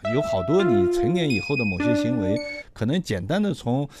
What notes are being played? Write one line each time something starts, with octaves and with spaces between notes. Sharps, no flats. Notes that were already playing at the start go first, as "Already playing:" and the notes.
E5
F4
D#7
D4
C#7